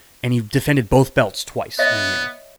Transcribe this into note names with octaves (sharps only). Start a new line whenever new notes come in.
B3 C#5 D#5 E5